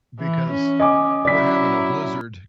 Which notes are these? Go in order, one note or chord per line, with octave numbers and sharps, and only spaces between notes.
E3
C#4
D#5 G#5 D6
F#3 C#4 E4 D5 B6